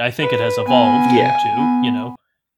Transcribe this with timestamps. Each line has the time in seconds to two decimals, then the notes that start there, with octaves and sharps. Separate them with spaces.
0.20 B4
0.68 B3 G#5
1.52 B3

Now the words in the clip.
I think it has evolved Yeah. into, you know,